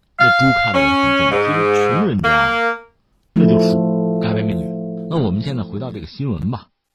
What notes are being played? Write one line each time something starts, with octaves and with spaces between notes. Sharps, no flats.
F5
C#4
G#2
A#3
F3 A3 E4